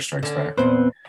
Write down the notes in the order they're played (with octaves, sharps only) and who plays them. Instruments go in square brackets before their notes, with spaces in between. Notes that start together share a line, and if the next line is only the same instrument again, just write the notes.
[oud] D3 C#4
[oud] E2 A#2 C5 [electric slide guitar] B3 C4 B4